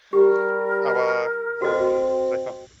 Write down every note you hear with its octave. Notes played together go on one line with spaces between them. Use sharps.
G3 G4 A#4
C4 F#4 A4 D#5